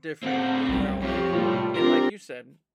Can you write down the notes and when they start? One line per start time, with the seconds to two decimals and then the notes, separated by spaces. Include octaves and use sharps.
0.23 A2 C4 F5 F#5
0.69 B1 F#2 G3
1.02 F2 F4 G4 C#5
1.32 A2 C3 G3 A#3 F4
1.76 C4 D4 F4 G4 A#4